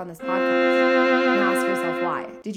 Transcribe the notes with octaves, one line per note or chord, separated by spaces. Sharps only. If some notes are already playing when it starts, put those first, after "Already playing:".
C4 F4